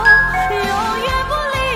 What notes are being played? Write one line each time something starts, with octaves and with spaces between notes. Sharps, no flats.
G#6
F#5